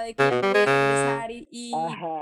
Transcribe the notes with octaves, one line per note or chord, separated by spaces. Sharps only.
C#3
B2
G3
G#3
C#3